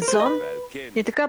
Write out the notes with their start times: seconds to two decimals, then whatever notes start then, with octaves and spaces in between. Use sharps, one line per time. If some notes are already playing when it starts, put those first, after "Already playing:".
0.02 A#4
0.08 C5
0.14 G#4
0.20 D#5
0.26 B4